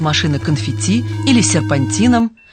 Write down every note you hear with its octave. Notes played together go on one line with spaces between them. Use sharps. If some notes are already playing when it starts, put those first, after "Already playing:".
Already playing: F#2 E4
G#2
E4
D#4
F#2